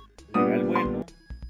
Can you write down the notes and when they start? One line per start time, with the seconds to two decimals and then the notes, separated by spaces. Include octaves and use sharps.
0.34 A#2 G3 B3 D4 D#6
0.75 C6